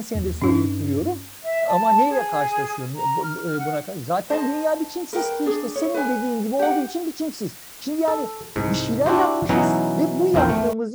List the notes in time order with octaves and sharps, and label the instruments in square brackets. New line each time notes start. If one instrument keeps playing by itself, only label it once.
[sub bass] D#2
[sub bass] G2 [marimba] C#4 D#4
[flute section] E5
A5
G#4
A#5
F6
F#5
[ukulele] C5 D#5 A5
A#4 B4 G5
D4 G#4
C#5
B4 G#5
G4 F#5
[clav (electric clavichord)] A4
C2 G#2
D4 E4 F#4 G4 C5
B2 E3 F#3 C#4 D#4 E4
A#1 E2 F3 C4 A#4 G5
A3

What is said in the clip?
senedir söyleyip duruyorum. Ama neyle karşılaşıyorum e, buna karşı? Zaten dünya biçimsiz ki işte senin dediğin gibi olduğu için biçimsiz. Şimdi yani bir şeyler yapmışız ve bu yaptığımız